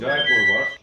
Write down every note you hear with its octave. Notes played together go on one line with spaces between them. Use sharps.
G#6
G7
B6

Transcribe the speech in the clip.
Jaipur var.